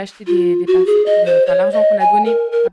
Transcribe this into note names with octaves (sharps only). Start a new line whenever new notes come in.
F4
F#4
G#4
D#5
C5
C#5
D#5
G#5
A#4
A#4